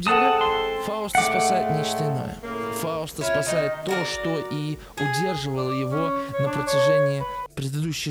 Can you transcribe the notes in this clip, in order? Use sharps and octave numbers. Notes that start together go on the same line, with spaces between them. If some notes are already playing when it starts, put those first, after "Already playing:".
G#3 C4 A4 F#5 A5 D#6
C6
A2 G#3 A3 F#5 D6
A2 C#3 A#3
C#4 E4 F4 C#5
D#3 D#4
F#4 A#4 D5
G#4
D5
C#4
C#5
D4
C#5
B4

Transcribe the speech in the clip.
деле Фауста спасает нечто иное– Фауста спасает то, что и удерживало его на протяжении предыдущей